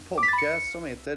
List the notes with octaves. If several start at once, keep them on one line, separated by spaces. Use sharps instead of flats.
D6
B6
A6
B5
C#7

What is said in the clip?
podcast som heter